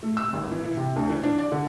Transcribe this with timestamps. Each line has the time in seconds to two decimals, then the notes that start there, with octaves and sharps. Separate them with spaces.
0.03 A3
0.17 E6
0.33 G#1
0.51 E3
0.64 E4
0.77 C3
0.96 D2
1.10 E3
1.24 D4
1.38 D5
1.52 D3